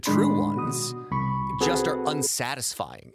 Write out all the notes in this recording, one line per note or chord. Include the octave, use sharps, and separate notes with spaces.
A2 D#3 G#3 D4 B5 C6
B2 F#4 D#6
C2 B5 C#6
C4 F#4 G#4 A4 B4 F#5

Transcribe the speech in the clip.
true ones, just are unsatisfying.